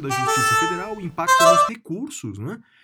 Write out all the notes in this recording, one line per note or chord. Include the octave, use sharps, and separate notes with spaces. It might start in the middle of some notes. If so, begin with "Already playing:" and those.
G4
A4
C5
E5
D5